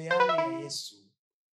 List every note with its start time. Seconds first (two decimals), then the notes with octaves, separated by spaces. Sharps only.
0.11 C5
0.20 B4
0.29 E5
0.38 E4